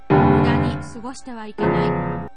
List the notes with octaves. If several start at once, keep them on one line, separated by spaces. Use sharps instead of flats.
F1 D#2 D3 G3
E2 C#3 F3 G#3